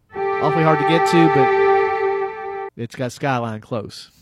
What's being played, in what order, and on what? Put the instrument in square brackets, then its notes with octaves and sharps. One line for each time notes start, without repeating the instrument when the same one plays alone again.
[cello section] G4 A4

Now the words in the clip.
awfully hard to get to, but it's got Skyline close.